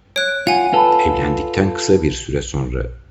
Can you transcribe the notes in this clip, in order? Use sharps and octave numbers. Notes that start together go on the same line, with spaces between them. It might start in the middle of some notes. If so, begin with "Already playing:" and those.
C#5 F#6 D7
F4 F#5 G#5
F4 A4 B4 A5 B5